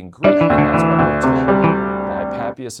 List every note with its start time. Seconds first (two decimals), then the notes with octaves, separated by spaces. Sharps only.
0.24 G3 D4
0.41 E3
0.50 D2
0.58 D3
0.73 D2 E3
0.99 D2
1.23 C3
1.48 G3
1.64 E3